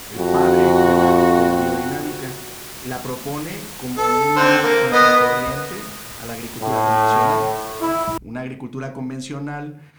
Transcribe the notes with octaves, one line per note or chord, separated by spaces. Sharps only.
F2 F#4
A4
D3 C4 C5
A#3
B3 D#5
A2
E4